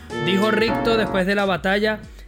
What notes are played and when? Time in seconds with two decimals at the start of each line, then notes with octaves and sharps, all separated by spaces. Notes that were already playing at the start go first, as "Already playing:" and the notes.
0.12 A#2 A4
0.68 F#1 B1 C#4 F5